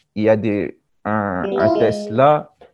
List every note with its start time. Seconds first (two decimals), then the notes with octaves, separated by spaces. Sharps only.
1.44 G3
1.52 B3
1.60 E4
1.68 F4
1.75 G#3